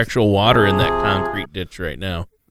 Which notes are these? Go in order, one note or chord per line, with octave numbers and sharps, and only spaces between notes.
C3 F3 G#4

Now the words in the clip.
actual water in that concrete ditch right now?